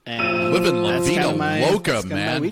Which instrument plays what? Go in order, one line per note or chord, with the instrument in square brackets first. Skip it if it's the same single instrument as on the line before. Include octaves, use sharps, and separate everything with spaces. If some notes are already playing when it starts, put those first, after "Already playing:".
[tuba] F3 [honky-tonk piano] E6 D#7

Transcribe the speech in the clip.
And Living La that's Vida my- Loca, that's kinda my man!